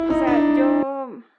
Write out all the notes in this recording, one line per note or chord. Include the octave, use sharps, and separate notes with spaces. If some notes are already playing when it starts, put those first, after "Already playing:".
Already playing: E4
D#4
D4